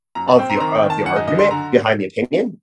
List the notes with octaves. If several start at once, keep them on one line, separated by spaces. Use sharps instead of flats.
F#2 A#5
A5
C4 G5
A#5
C6
D#3 A#5
G5
D#3
A5
F#2 F#5
D#5
D3 D#5
C6
D3 A#5